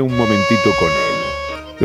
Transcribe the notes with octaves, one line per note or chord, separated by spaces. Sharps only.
C#5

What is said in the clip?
un momentito con él. ¿Lo